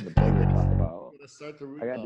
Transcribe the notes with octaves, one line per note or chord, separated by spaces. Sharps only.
F#1